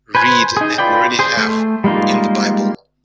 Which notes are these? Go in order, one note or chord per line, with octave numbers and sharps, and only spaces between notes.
B4 C5 G#5
D#4 G#4
F4 B4 D5 G5
G#4 C5
A3
G3 G#3 A#3 D#4 F4